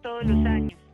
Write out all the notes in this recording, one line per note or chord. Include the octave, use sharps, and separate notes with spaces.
D2